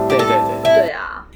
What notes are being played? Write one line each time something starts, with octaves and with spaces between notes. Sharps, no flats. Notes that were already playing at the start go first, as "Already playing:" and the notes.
Already playing: A2 G3 C4
G4
A4
E4